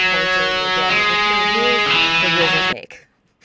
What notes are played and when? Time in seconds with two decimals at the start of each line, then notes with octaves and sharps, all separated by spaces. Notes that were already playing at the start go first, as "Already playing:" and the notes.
Already playing: F#3
0.89 G#3
1.85 D3
1.90 E3
2.41 F#3